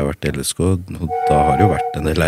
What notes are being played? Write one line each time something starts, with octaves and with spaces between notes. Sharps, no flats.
A#4 F#5 G5